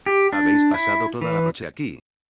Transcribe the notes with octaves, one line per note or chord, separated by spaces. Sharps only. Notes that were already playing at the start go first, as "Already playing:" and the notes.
G4
D4
E4
E3